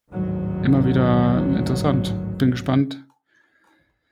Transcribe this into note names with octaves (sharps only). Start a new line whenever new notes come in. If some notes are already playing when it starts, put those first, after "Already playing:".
A1 D2 G#2 D#3 F#3